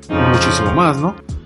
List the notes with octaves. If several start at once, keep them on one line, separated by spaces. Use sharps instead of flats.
F2 C#3 F3 D#4
F4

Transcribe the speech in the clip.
muchísimo más, ¿no?